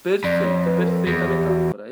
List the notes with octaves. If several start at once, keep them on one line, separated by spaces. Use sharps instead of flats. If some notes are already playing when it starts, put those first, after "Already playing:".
F2 D5
C#5
B4
A4
A#4
A4
E2 G#4
G4
F#4